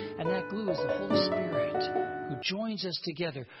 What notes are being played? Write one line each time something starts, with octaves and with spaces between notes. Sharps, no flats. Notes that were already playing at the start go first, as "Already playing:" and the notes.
Already playing: G#2 A4
B4
C#5
B4
C#5
G#2 F#3 D5
E5
D5
F#4
F#4